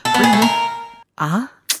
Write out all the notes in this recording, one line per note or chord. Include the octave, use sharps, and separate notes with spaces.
A4
B3
G#4
A3
A#4